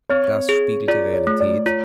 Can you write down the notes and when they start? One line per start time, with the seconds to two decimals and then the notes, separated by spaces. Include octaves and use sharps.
0.09 C4 C#5
0.49 G#4
0.88 F4 D5
1.13 C#5
1.27 A3
1.40 D5
1.66 F4 C#5